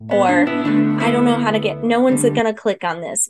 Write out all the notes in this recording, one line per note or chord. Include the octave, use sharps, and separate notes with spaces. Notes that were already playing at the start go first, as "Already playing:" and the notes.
Already playing: A2
B3
D4
B3 E4
D2 D3 A3 D4
B3 E4
D2 D3 G3